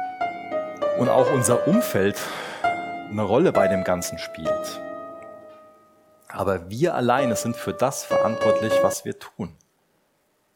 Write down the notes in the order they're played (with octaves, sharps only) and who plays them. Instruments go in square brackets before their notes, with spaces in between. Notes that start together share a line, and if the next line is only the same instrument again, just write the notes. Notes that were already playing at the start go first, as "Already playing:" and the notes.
Already playing: [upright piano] F#5
F5
D#5
D5
C#5
B4
C5
D5
D#5
F5
E5
D#5
D5
C#5
C#5
C#5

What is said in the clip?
und auch unser Umfeld eine Rolle bei dem Ganzen spielt. Aber wir alleine sind für das verantwortlich, was wir tun.